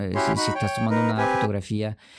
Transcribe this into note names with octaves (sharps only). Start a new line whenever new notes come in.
C#4 E4 F#4 G4 C#5 C6
D#4 F#4 B5
C#5 G5
D#4 A#4 B4
C4 G4 B4 G#5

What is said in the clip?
Eh, si, estás tomando una fotografía